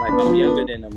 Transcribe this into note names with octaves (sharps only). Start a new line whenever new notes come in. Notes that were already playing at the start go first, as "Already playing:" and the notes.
Already playing: B5
B3 D4
F3
B3 D4